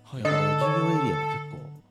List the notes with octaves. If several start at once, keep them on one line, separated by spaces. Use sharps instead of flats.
D3 A4 D#5
C#5